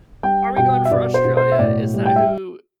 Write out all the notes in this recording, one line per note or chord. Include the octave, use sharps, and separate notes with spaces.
G3 G5
B2 G5
E5
B2 D5
C5
B2
C5
E5
A2 D5
G3
G5
E5